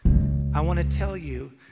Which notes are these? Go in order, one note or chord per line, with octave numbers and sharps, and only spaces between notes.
C#2